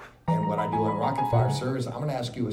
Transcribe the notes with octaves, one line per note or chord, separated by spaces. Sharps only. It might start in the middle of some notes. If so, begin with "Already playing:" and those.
E3 A#5
A#5
B5
G#5
B5
A#5
G#5
A#2 F#5
B2
C#3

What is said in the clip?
And what I do on Rocket Fire, sir, is I'm going to ask you a